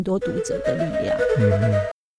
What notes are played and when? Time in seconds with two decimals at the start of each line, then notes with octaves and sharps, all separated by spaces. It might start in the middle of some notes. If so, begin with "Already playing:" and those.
0.21 B4
0.36 A4
0.51 C#5
0.64 D#5
0.79 E5
0.92 D#5
1.08 D#5
1.18 B4
1.29 A4
1.39 B4
1.50 E5
1.61 E5
1.72 D#5